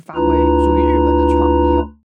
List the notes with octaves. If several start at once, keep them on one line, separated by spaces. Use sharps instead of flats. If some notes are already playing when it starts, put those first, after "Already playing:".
D2 D4 E4 F4 B4 A#5